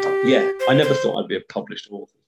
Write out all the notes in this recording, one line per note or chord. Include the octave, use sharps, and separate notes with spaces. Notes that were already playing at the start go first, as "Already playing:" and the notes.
Already playing: G4
C5
C5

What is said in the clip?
Yeah. I never thought I'd be a published author.